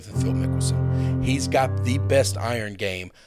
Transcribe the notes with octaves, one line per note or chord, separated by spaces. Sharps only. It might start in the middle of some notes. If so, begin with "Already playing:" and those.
F2 C3
G2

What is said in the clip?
than Phil Mickelson. He's got the best iron game